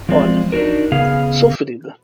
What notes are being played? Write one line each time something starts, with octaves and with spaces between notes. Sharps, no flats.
F3 G#3 C4 D5
D4 D#4 F#4 A#4
C#3 B3 G#4 F5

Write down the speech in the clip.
Olha, sofrida.